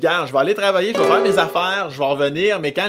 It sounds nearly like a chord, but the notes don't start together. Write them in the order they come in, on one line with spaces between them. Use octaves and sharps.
C#5 G4 B4 E5 G#4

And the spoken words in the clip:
gars, je vais aller travailler, je vais faire mes affaires, je vais revenir, mais quand